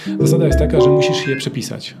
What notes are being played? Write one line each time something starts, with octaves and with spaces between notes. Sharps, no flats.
G3 D#4
D3 G3 C4 E4 G4 A#4
C#2 A#2 E5 G#6
B3
F#4 D5 G5 B5 C6
G6 G#6 C7 D#7 E7